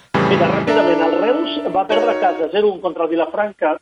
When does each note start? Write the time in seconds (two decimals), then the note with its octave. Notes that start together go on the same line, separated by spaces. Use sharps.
0.14 F2 A2 C#3 E3 G3
0.67 D4 A4 E5 A#5
1.89 D#4 F#4 C#5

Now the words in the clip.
Mira, ràpidament, el Reus va perdre a casa 0-1 contra el Vilafranca.